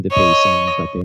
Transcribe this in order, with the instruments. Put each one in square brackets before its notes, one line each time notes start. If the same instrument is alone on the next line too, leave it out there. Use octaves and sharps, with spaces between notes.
[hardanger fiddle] C#5 D#5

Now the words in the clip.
the pacing, but they